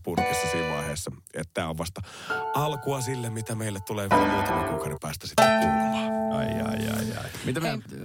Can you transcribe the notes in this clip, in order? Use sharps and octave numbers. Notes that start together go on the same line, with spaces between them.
B4 D5 F#5
A4 F#5 F6
G1 D2 D#4 B4 A5 B5
E4 G4 C5
A#4
A3 G5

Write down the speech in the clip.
purkissa siinä vaiheessa. Että tämä on vasta alkua sille, mitä meille tulee vielä muutama kuukauden päästä sitten kuulumaan. Ai, ai, ai, ai. Mitä meidän